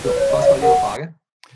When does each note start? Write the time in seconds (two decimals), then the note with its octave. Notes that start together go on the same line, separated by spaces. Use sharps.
0.05 B4
0.16 C#5
0.30 D#5
0.42 C#5 F5
0.62 A#4 F#5